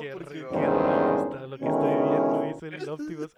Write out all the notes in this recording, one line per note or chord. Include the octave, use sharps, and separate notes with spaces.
E2 G2 D#3 G#3 C#4 C5
B2 D3 D#3 G#3 C#4 E4